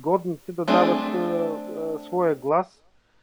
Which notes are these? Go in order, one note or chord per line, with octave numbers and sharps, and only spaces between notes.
A3 C4 D4 G#4